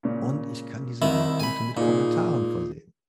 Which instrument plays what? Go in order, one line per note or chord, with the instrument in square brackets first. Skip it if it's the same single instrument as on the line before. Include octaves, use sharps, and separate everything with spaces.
[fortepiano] A#2 C#3
[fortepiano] C2 C3 [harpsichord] D#3 E4
[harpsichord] G#5 B5
[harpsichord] A#2 [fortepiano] D#4 G#4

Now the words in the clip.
und ich kann diese Wegpunkte mit Kommentaren versehen.